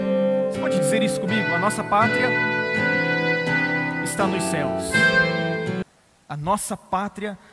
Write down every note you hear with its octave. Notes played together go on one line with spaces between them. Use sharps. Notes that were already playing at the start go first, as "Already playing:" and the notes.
Already playing: D3 G3 C4
D3 G3 C4
E2 B2 A3 D4 B4
E2 B2 A3 D4 B4
E2 C3 E3 B3 D4
E2 C3 E3 B3 D4
F#2 E3 A3 E4 G4
F#2 E3 A3 E4 G4 C5
B2 F#3